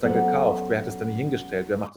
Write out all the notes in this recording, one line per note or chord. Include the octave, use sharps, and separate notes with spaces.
F#2 B3 G4 A4 C5 F#5